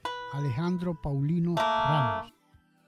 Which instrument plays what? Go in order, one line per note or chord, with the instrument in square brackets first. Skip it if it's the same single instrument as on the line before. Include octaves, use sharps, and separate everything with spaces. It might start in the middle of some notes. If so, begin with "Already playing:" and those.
[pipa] B4
[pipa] A3 A#4 [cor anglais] A#3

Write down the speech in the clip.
Alejandro Paulino Ramos.